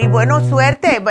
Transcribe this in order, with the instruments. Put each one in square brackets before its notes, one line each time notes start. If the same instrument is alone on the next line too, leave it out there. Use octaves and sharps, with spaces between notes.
[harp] B2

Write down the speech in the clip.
Y bueno, suerte.